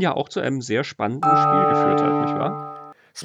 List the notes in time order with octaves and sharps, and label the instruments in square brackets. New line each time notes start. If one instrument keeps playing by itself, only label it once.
[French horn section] D3 [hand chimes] G5 D#6 E6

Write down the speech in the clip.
ja auch zu einem sehr spannenden Spiel geführt hat, nicht wahr? Es